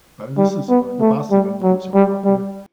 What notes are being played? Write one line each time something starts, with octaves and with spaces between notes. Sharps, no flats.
G3
B3
A3
G3
F#3
G3
G3